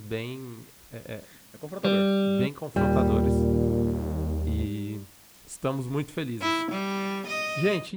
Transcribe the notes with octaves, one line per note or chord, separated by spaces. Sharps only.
G3
D#2 A#2 G3
E4
G3
D#5